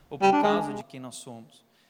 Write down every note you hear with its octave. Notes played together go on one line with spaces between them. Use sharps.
G3
D4
G#3